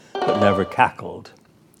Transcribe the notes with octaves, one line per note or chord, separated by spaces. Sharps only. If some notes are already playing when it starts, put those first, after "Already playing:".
G4
F#4
D5
E4
D5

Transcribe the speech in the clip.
but never cackled.